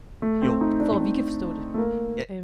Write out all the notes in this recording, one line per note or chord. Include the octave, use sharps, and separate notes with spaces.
A3
C4
D#4
D4
D4
C4
A3
A#3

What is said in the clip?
Jo, For at vi kan forstå det. Ja, Øhm.